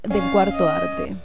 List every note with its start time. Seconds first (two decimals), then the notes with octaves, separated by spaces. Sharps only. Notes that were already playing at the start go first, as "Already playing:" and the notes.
0.10 C#4 F5
0.53 D#5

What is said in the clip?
del cuarto arte.